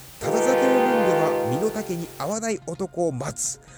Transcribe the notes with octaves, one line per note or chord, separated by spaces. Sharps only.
D#3 G#3 F4 G4 A4 B4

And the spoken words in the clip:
ただ酒を飲んでは身の丈に合わない男を待つ